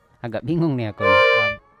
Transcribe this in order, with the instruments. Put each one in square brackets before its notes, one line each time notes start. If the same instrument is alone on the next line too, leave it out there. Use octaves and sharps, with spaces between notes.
[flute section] A#4 C5 C6 [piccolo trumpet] D5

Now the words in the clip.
Agak bingung nih aku nih. em,